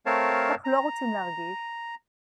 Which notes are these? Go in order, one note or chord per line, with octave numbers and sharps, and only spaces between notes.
A3 C4 A#4 C#5 F5 A5
A#5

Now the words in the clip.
וכל כך לא רוצים להרגיש,